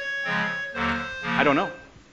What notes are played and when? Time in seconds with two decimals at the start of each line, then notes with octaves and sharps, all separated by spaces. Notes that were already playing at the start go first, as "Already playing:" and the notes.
Already playing: C#5
0.24 C#3 F3 G#3 C4
0.74 D#2 D3 F#3 A#3 C5
1.22 C#3 F3 A#3